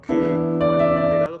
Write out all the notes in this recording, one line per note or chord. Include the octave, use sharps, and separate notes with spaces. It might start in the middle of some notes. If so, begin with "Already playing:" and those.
E3 B3 D4 E4
D5
E5
D5